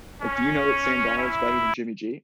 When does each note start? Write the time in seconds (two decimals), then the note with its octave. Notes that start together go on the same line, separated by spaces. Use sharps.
0.21 C#4
1.18 E4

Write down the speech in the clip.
Like, do you know that Sam Darnold is better than Jimmy G?